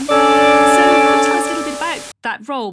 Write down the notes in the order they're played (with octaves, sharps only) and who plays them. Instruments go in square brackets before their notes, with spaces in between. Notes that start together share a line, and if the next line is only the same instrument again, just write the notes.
[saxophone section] C#4 D4 A4 D5